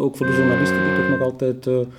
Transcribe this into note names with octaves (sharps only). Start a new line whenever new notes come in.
F#2 C5